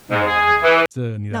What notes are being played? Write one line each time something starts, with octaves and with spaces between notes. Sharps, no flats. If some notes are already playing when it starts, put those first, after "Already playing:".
G#2
G#4
E3